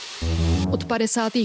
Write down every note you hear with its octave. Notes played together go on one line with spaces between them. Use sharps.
E2
E2
F#2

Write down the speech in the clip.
Od 50.